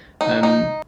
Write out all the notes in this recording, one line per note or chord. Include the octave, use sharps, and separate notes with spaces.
D#4
D#4